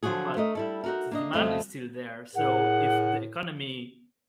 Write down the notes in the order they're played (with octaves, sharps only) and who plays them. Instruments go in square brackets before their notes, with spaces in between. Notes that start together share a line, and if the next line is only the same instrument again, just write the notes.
[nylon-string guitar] D3 F3 F#3 F4 F#4 G#4
A3 A#4 D#5
G3 E4 A4
D#4 F#4 A#4
A#3 D4 D#5
F2 C#3 A3 F4 D#5
[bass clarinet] A2 [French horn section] G#4 A#4 [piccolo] F#5